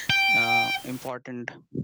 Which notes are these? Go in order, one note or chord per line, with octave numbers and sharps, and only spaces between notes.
G5